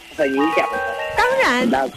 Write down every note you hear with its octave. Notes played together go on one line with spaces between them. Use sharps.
G6
G#5 B5 C#6 D#6 A#6 F7
A#4 B4 C#6 B6 D#7
B4 C#5 G5 G6
D#5 A5 A#6 E7 F7
A#5 A6 D7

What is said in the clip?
很影响的，当然。